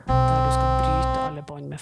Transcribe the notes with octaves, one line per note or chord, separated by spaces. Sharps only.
B1 C4